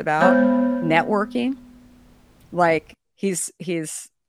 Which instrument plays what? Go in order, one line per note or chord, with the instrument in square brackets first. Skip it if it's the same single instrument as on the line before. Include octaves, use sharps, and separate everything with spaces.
[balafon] G#3 B3 C5 C#5 B5